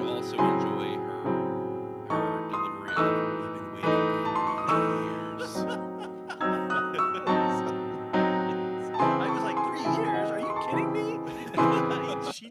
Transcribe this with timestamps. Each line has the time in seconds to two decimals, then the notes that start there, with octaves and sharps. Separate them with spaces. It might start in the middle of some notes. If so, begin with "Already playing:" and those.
Already playing: C#3 F#3 C4 E4
0.38 C#3 F#3 C4 E4 G#5 C6
1.24 C#3 F#3 C4 E4
2.10 E3 A3 D#4 A5 C#6
2.53 C6 D#6
2.88 F#6
2.96 E3 A3 D#4 C#6 E6
3.83 E3 A3 D#4
4.25 A5
4.36 C6
4.47 C#6
4.58 D#6
4.69 E3 A3 D#4 C#6 E6
5.55 F#3 C4 D#4
6.40 F#3 C4 D#4 E6 G#6
6.70 D#6 F#6
6.98 C#6 E6
7.27 F#3 C4 D#4 A5 C#6
8.13 F#3 C4 D#4
8.94 A5
8.99 C#3 E3 C4 E4 G#5 C6
9.28 A5 C#6
9.57 G#5 C6
9.78 A5
9.85 C#3 E3 C4 E4 E5 G#5
10.06 G#5
10.13 D#5 F#5
10.43 C#6
10.50 C6
10.56 A5 C#6
10.72 C#3 E3 C4 E4
11.57 C#3 E3 C4 E4 G#5 C6